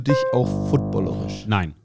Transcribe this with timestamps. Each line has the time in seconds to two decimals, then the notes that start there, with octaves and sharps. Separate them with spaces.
0.09 C5
0.43 G1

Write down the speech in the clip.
dich auch footballerisch? Nein,